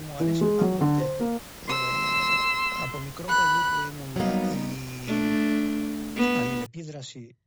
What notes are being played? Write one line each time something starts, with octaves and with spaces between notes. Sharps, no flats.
E3
G#3
F#3
D3
C5
A#3
C6 E6
B5 F#6
F#3 G3 A#3 B3 D#4
A3 D4
B3